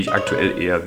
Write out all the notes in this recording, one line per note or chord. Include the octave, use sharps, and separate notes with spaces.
D#5
C#5
B4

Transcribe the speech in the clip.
ich aktuell eher